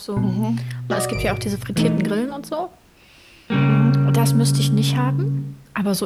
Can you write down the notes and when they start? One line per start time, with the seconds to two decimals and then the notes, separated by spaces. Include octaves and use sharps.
0.17 B2
0.90 F#4 D5 D#5
1.13 G#1 D7
1.76 E3 A3 D#4
3.50 C#3 G3 A#3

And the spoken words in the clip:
so, Mhm. mal, es gibt ja auch diese frittierten Grillen und so. Mhm. Das müsste ich nicht haben. Aber so